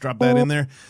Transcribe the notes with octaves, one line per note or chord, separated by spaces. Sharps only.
B3